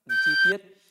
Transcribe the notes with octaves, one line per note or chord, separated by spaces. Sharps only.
G6